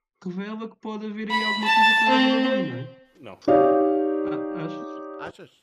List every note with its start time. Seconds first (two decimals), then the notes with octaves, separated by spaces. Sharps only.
1.30 B5
1.64 A5
2.09 C4
3.48 D#4 G4 C#5 D5 F5